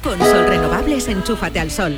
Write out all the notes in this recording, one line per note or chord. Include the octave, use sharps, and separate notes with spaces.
B3 G#4 D#5 E5